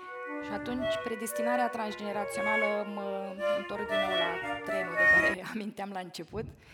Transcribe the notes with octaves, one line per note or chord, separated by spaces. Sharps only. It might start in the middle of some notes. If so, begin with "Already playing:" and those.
Already playing: F#4
B4
D4
D4
F#4
F#4 E5
B4
F#4
B4 D5
F#4
B4
F4
A#4
C#5
F4 C#5
F4
A#4
F4
A#4
C#5
F4 D5
F4
A#4
D4 E5
F5
F#4 E5
A#4
D4 F5
D4
E5
F#4
C#4 D#5
E4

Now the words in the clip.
Și atunci, predestinarea transgenerațională, mă întorc din nou la trenul de care aminteam la început,